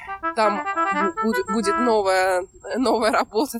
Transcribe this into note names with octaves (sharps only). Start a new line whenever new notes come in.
G4
E4
E4
D4
G4
E4
G4
D4
E4
A4
B4
A4
E4